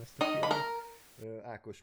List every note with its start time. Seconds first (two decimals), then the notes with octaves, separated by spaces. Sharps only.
0.21 D#3 D#4 D#5
0.43 A#3 B5
0.51 A#4 A#5